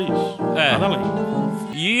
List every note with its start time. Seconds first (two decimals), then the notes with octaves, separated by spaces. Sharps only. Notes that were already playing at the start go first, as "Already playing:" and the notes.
Already playing: G3
0.08 A#2 F3 A#3 D#4 G4
0.39 A#2 F3 A#3 D#4 G4
0.70 A2 E3 G3 G#3
0.85 G3
1.01 A2 E3 G3 G#3
1.17 A3
1.32 C#3 E3 G#3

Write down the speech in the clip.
isso. É. Nada além. e